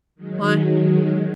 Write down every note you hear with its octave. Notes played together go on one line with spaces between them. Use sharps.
D#3 F#3 G#3